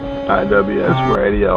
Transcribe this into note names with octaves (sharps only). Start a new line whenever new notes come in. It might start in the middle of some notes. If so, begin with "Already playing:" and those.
Already playing: C#4
C3 G4